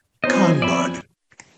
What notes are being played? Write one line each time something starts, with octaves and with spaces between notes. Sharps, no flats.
F3 B3 C4 D#4 C5 C#5 D#5 G#5
D5 E5 B5